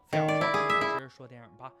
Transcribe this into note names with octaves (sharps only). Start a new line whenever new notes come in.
D#3
D5
E4
G#4
E5
E4